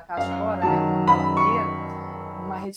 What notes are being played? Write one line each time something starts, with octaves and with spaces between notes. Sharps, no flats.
F#2 F5
D#3 F#3 A5
F#2 B5
C#6